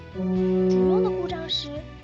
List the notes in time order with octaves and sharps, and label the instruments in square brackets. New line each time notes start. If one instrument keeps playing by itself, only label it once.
[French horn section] F#3